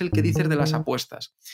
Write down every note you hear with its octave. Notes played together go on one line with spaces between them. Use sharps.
G#2
D#3
D#3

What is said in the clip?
el que dices de las apuestas.